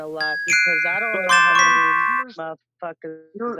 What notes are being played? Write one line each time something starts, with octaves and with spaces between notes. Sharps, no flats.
G#6
F#6 C7 D7 D#7
C6 D6 G6 A6 E7
C#6 B6